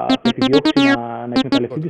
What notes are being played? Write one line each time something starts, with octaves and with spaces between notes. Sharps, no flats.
C4
A#3
C4
C#4
D#4
C#4
C4
C#4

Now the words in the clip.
θα επιδιώξει να, να εκμεταλλευτεί Κόντρα.